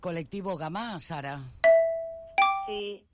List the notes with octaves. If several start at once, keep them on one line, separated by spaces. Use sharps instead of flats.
E5
G5 D6